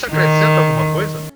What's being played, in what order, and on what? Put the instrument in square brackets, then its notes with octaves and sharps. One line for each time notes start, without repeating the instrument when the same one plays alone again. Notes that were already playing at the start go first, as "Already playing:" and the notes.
[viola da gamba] D#3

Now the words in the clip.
Isso acrescenta alguma coisa?